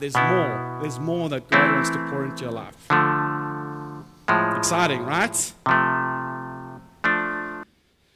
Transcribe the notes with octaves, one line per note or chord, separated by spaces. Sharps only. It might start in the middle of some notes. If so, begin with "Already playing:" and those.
B2 B3 E4
E3 A3 C4 E4
D3 F3 A3
A2 F3 G#3
C3 F3 A3
F3 A3 D4